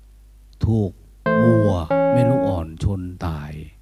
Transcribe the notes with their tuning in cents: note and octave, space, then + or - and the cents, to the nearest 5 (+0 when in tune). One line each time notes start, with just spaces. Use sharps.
E3 +0 A3 +0 C5 +0
E3 +0 C#4 -5